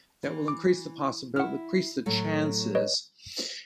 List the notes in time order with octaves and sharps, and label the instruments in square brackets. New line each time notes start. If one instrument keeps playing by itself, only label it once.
[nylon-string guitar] E3
[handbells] D6
[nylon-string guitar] E4 [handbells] F#5 F6
[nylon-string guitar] A2 F#3 A3
[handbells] B4 C#5 D#5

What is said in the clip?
that will increase the possibility, increase the chances